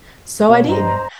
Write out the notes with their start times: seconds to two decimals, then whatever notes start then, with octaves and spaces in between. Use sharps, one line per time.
0.49 B2 G#4 C#5
0.68 G2 C5 D#5 A#5